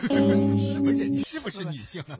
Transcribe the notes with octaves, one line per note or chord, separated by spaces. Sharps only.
G#2 G3 C#4